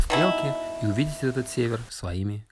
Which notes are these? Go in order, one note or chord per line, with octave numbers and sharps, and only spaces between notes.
B2 D#3 E4